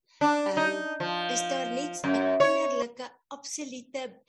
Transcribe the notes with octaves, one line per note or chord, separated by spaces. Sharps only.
D4
D#4
F3
F#2
C#5